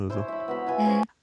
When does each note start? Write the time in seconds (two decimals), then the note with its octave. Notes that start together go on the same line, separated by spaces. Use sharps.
0.10 E4 C5 C#5
0.28 E5 B5
0.48 B3 F#4 B5
0.66 E4 F4 B4 G#5
0.87 C#4 C5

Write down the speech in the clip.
oder so. Mhm.